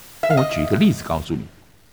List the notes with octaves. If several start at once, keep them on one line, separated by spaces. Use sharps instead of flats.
E5
F5
D#5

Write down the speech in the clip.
那我举一个例子告诉你，